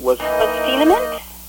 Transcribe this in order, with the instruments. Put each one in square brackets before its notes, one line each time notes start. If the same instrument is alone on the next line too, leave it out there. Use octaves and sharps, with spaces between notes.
[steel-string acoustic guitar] D#3 E4 [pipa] E3 [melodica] A#3 D#5 [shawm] D#4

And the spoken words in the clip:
was Was Feen-a-mint?